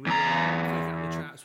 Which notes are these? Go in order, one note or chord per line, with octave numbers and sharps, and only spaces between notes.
E2 A#5